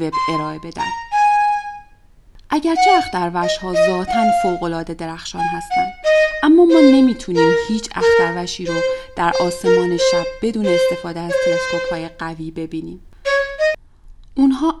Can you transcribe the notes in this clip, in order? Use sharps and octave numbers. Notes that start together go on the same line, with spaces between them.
C6
A#5
G#5
F#5
D#5
D#5
F#5
F5
G#5
F#5
D#5
C5
A#4
A#4
C5
C5
A#4
C5
C5
C#5
C5
C#5
D#5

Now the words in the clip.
وب ارائه بدن. اگرچه اختروش ها ذاتا فوقالعاده درخشان هستند اما ما نمی‌تونیم هیچ اختروشی رو در آسمان شب بدون استفاده از تلسکوپ های قوی ببینیم اونها